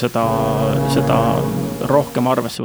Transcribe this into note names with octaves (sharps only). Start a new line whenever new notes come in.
A1 C#3 A#3 C#4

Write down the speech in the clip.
seda, seda rohkem arvesse